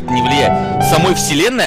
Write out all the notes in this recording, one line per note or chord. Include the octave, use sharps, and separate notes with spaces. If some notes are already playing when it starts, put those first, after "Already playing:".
Already playing: E2 F#3
A5
F#1
F#5
F#5
G3 E5
F#5
C#3
G5
G2 G5